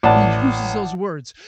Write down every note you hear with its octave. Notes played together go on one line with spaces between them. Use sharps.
A1 D5 F#5 A5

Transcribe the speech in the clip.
He uses those words.